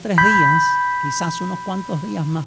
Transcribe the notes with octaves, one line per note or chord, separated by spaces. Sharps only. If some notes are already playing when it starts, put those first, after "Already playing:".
B5 G6 G#6 B6